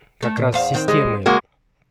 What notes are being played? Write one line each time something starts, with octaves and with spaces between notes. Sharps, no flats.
A3
A#2
E2 C5 F5
D#3 C4
G3 G#3
C#3 G#3 A#3 F#4